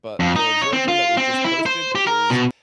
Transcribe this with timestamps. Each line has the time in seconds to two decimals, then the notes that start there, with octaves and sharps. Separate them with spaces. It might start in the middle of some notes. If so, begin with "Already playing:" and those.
0.20 F2
0.36 D#4
0.62 C#5
0.73 C4
0.88 F4
1.17 C4
1.44 E4
1.66 C5
1.95 G4
2.07 A#4
2.30 B2